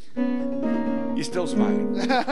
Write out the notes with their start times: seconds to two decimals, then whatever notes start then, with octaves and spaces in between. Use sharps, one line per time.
0.16 B3 C#4
0.29 C#4
0.40 C#4
0.52 C#4
0.63 A#3 D#4
0.74 D#4
0.86 C#4
0.97 A#3
1.09 A#3
1.20 A#3
1.32 B3
1.43 C#4
1.52 G#3 B3
1.60 A#3
1.69 B3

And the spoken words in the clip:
You're still smiling.